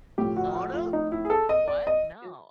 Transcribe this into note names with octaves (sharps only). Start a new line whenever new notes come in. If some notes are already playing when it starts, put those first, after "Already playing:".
A2 F3 G4
F#4
F#4
F4
D#4
E4
G#4
A4
D#5
D5
D#5